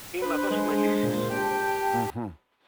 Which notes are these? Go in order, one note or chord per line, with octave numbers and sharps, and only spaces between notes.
D4 B4 C5
G#3
A#2
G4 G5 A5